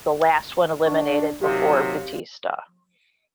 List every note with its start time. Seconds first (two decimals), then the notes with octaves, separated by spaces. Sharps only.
0.86 D4 F#5 C#6
1.41 D#2 C3 F#3 G4 F5 C6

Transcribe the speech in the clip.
the last one eliminated before Batista